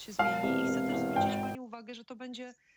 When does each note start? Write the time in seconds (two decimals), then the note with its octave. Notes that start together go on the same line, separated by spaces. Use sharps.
0.19 E1 F5
0.43 E2 C3
0.68 E1
0.92 E2 C3
1.16 G#1 G5